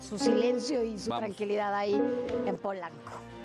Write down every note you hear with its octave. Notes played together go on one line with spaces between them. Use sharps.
C#4
B3
C#4
B3
A3
B3